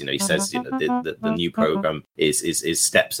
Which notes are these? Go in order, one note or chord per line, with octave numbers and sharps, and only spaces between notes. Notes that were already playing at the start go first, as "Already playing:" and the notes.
G3
F3
G3
B3
C4
B3
A3
A3
G3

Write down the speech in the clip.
You know, he says you know the the, the new program is is is steps